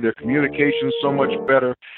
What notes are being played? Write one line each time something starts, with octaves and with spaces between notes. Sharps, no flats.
D2
A#4
A2 D3 F#3 G3 A3 A#3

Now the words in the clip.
Their communication so much better,